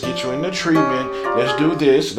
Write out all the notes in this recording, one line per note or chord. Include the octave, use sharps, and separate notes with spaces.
F3 D5
C#4 G4 D#5
F4 D5 A#5
G#4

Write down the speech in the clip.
get you into treatment. Let's do this.